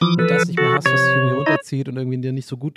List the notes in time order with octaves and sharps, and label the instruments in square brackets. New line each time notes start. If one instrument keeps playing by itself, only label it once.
[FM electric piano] E3 F3 [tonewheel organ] D6 D#6
[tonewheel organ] A4 B4
F#4 A4
[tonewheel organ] C3 [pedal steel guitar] C#5
[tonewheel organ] D#4 E4 D#5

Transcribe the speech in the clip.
du das nicht mehr hast, was dich irgendwie runterzieht und irgendwie dir nicht so gut